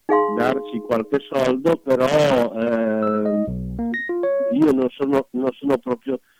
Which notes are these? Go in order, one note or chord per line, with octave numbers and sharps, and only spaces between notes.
D#4 G#4 F5 C6
E6
D#5
B1
A#3
A#6
F4
C#5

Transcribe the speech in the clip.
darci qualche soldo, però ehm, io non sono, non sono proprio